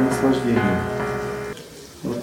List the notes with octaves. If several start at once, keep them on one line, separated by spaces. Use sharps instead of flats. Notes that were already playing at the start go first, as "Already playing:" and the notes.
Already playing: C2 B2 G#3
C2
B2 G#3
C2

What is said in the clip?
наслаждение. Вот